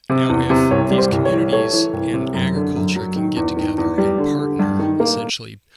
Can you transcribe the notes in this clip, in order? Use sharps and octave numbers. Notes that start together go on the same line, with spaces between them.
C3
E2
C3
C2 C#5
G3
C5
C2
C#5
E3
A3 C#5
E3
C2
C3
F#2
D3
F#2
F#3
D#3
E2
D#3
E2
G3
D3
D3
G2
D#3
A#3